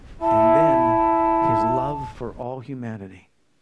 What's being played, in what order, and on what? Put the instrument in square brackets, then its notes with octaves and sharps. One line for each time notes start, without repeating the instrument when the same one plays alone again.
[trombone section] E4 [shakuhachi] A5